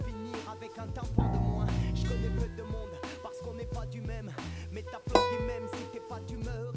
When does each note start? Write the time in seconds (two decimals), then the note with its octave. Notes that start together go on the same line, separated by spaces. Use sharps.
1.18 A#1 G#2 B2
5.15 B4